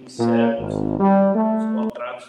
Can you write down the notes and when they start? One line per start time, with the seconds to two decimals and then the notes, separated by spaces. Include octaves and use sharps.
0.19 A#2
0.58 G#1
1.00 G3
1.35 A3